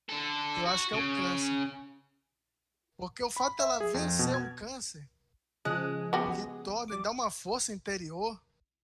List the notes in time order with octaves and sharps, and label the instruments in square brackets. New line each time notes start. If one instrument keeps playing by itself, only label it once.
[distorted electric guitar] D3 A4
F#4
C#3
[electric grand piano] B5
E5
G#4
F2
B2
G#6
[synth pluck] C#3 F3 F#6 [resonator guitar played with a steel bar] G#3
[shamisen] B3 F#4 G4
[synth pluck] G3 D6